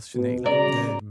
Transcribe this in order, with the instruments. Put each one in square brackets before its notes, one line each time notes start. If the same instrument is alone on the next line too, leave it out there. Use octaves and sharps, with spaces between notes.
[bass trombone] B2
[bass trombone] C#3 [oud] D5 [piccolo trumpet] A#5